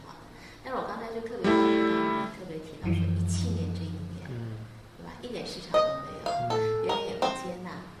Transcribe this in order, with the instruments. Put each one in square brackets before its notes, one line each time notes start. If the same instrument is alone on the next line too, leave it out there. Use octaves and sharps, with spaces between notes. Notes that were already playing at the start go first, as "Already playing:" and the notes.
[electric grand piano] G3 A3 E4
[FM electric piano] F#2 E3 F3
[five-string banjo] D#5
F5
A4
A#4
C4